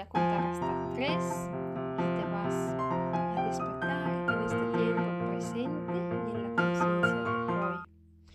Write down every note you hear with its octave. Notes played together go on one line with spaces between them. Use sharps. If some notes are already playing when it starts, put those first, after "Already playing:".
F3 G#5
F3
C3 A#5
C3
F3 C6
F3
C3
C3
F3
F3
C3
C3
C6
F3 A#5
F3 G#5
C3 G5
C3 D#6
F3 G6
F3
A#2 F6
A#2
F3
F3
A#2
A#2
F3
F3
A#2
A#2
F3 F6
F3 D#6
A#2 F6
A#2 C#6
F3 C6
D#6